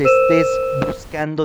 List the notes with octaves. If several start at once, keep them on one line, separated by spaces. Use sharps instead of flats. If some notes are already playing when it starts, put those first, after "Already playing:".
A#4 C5 E6 D#7 E7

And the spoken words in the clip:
estés buscando